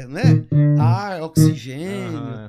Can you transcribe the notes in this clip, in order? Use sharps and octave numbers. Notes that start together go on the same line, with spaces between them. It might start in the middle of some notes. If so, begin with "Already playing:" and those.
A#2 D#3
D3
A#2
A#2 D#3